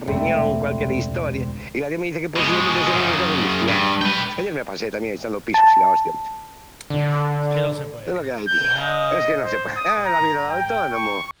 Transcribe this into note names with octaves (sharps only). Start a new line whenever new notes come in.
E1 C#2 C3 G3 A3 C4
B2 G#3
F#2 C#3
G2
B4 G5
A5
D3
G6
D#5
C5
D#6
A#5
G5
C#6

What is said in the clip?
riñón, cualquier historia. Y la tía me dice que posiblemente sea un desgarro muscular. Es que ayer me pasé también echando pisos y la hostia, hombre. Es que no se puede. Es lo que hay, tío. Ah. Es que no se puede. Eh, la vida de autónomo.